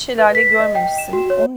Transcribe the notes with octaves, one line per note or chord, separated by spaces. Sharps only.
B4
B6
D#5
G5
E7
F#4
C#5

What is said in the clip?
şelale görmemişsin. Onun